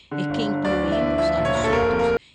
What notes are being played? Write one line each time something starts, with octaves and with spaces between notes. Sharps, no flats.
D3
G1
D3
D2 D5
E3
E5
D2
F3 E5
A#2
C#5
A#1
A4
F1 A#4
F2
A#4